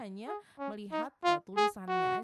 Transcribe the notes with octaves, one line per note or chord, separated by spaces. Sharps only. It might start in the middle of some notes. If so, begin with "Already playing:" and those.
G#4
C#4
D#4
F4
G#4
F#4